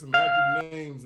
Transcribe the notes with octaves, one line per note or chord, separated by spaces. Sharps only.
F5